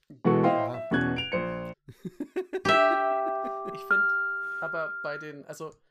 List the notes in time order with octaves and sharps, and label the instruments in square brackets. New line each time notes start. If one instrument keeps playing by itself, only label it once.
[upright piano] B2 E3 G#3 F#4 A4 C#6
E4 C5 D#5 F5 G5 C6
E5
E2 B2 C#4 F#6 G#6
D7 F7
A#1 C5 C#7
[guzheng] G4 E5
[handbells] F6